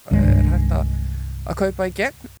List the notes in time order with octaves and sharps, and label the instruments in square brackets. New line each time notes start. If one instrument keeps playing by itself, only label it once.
[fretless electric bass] C2 G2 D#3 G#3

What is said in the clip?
er hægt að að kaupa í gegn